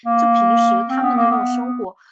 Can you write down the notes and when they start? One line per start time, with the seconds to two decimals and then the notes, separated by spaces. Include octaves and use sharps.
0.06 A#3
0.89 C4
1.03 B3
1.17 A#3
1.31 B3